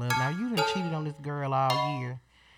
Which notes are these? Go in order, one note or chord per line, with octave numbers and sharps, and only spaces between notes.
A5 D6 F6 G#6 C#7
A4 C#5 G#5 A5 F6
D#5 F#5 B5 C#6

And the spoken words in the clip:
love. Now you done cheated on this girl all year,